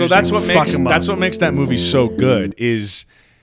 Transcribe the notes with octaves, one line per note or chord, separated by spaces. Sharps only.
F2
A3
F2
F2
A3
F2
F2
A3
G2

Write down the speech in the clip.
So that's what makes that's what makes that movie so good is